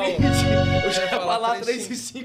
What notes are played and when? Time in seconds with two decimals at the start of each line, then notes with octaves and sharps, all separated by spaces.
0.18 F#1 A#2 C#4 C#5 F#5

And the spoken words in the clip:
ó. 1h20. Eu já ia falar falar 3,50.